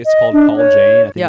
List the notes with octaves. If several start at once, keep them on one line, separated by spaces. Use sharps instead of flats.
D#5
D4
C#5